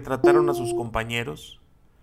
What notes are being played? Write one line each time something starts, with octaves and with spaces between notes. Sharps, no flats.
F4